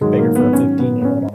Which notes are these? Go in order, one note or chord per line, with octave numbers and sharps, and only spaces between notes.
G#2 D#3 F#3 G#3
A#3
B3
C#4
B3
B3
C#4